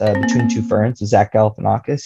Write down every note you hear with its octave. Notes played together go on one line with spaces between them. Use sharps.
C5
C4
A#3
C4
A#3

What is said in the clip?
Uh, Between Two Ferns, with Zach Galifianakis.